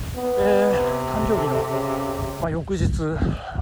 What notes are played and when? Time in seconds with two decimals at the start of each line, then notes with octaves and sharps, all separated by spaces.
0.16 B3
0.70 C3
1.36 A4
1.70 C#3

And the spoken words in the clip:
えー誕生日の、まあ、翌日